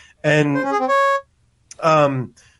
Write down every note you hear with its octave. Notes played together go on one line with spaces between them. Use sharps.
C5
C#4
G#4
C4
C#5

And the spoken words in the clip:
and um,